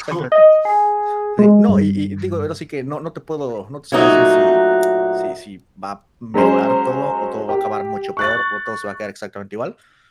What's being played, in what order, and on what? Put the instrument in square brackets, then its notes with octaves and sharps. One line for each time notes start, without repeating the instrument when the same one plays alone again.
[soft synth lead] D#5
G#4
G#3
G2
[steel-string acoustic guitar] A#2 F#3 A3 D#4 F#4
[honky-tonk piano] F#3 G#3 C#4 C5
G4
C#6 F#6 A6